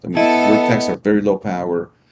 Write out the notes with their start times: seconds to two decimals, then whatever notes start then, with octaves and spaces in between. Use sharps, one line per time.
0.17 B3 E4 A4 D#5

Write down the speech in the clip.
I mean, your tags are very low power.